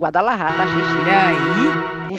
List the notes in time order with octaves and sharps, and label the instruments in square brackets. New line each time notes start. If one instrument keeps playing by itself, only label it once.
[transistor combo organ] E3 F#4 A#4